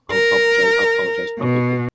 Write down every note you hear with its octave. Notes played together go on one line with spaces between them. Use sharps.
A#4
B2